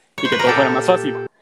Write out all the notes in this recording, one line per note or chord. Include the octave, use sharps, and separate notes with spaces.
C#5
C5
B4
A#4
A#2 G4 A4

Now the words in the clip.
y que todo fuera más fácil.